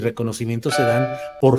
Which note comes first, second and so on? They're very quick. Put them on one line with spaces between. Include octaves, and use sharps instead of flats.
E4 F#5 D5